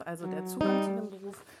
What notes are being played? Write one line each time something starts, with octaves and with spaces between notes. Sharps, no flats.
F#3
G3 D#4